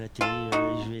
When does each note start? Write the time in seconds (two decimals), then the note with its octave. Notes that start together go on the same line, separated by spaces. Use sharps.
0.21 F4 A4
0.52 D#4 F#4